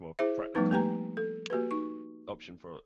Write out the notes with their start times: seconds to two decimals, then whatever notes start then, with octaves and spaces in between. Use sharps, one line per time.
0.19 E4 G#4 C5 E5
0.55 F3 G3 A3 B3 D#4 B4
0.71 A3 A#3 G4 B4 G5 A#5
1.17 A4
1.50 A#3 F#4 G4 B4
1.71 D#4 C#6